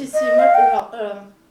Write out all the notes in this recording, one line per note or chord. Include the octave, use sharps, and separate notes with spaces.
D#5
F5
G5